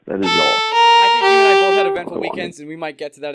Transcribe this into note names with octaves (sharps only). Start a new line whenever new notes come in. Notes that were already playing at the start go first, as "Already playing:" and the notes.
A4
A#4
G4